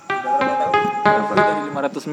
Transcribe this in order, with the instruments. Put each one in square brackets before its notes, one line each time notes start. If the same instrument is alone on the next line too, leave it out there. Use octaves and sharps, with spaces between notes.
[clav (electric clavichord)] G4 [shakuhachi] G5
[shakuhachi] G#5
[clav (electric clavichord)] C4 [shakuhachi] G#5
[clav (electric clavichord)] G#4
G#3
G#3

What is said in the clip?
udah berapa tahun Berapa? lebih dari 500